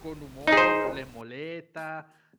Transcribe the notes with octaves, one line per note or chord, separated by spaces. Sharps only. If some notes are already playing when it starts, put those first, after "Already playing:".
D#4 G#4 C5